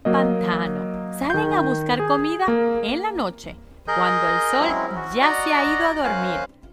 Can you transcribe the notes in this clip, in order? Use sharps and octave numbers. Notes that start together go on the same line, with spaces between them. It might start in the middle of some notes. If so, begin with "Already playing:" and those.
F#3 A#3 D#5
D#3 G6
G#4
A#3
G#4 A#4 D#5 G6
F#3 G#3 C4 C#4 E4
F#4
F#4 D5 D#5 F#5 A#5
F#2 C#4 C5 F5 G#5 F#6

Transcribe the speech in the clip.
pantano. Salen a buscar comida en la noche, cuando el sol ya se ha ido a dormir,